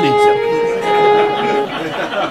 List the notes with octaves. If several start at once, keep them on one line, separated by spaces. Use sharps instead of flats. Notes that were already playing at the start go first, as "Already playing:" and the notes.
Already playing: G#4
A#4
G#4
G#4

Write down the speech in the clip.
niet zo.